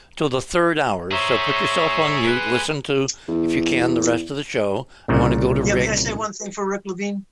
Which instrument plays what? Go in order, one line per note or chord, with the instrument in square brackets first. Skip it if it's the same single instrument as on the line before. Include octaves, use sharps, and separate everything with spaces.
[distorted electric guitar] G#4 C5 [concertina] C#5 E5 A#5
[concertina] B4
[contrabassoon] E2
[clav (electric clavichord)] C2 A#2 C#3